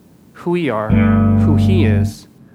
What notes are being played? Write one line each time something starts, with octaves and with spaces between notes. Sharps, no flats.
G1 G2 A3